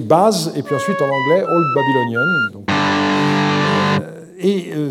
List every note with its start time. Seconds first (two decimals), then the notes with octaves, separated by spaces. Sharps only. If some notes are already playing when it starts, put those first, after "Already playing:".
0.68 C#5
1.12 B5
1.46 E6
1.77 A#5
2.16 F6
2.69 G2 D3